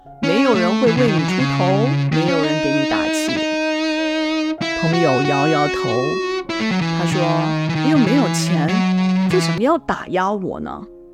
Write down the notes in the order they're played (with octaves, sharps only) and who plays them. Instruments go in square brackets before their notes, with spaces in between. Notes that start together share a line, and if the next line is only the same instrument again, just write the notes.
[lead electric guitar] C#4
A3
E3
C#3
D#3
E3
F#3
C#3
D#3
C#4
D#4
E4
D#4
E4
F#4
F#4
E4
A3
F#3
E3
D#3
E3
D#3
D#3
E3
F#3
E3